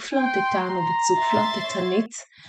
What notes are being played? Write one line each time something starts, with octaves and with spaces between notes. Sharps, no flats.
G5 C6
A#5
E5 C6 A6
C#5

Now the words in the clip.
פלרטטן או בת זוג פלרטטנית